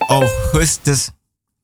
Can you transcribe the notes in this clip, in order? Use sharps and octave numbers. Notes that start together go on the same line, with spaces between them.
A5
D5
C5